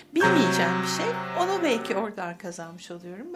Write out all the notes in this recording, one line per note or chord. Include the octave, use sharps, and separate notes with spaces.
C3 F#3 A#5 C#6 G6 G#6